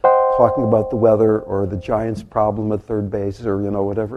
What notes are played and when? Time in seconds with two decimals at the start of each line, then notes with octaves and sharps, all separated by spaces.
0.04 C5 D#5 F#5 G5 C6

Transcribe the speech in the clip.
talking about the weather or the Giants' problem at third base or you know whatever